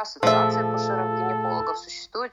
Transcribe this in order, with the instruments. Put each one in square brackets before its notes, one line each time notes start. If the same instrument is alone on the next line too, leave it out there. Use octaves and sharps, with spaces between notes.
[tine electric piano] A#2 A3 G#4 [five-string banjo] F3 E5 [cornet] A4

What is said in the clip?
ассоциации акушеров-гинекологов. Существует